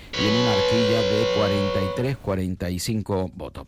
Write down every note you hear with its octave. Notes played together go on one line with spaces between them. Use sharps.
B4 C#5